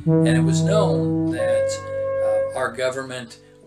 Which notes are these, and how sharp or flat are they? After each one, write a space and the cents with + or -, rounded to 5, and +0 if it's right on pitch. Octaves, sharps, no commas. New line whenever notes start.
E3 -40
C#5 -45